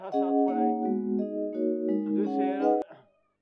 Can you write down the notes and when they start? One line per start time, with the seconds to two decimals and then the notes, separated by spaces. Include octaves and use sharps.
0.12 C#4 G#4 D#5 F#5
0.48 A#3 D#4 G#4 C#5 F#5
0.83 G#3 B3 F#4
1.19 D#4 G#4 D#5
1.53 A#3 D#4 F#4 A#4 C#5
1.89 G#3 D#4 A#4
2.23 C#4 G#4 C#5 F#5
2.60 D#4 G#4 B4 D#5 F#5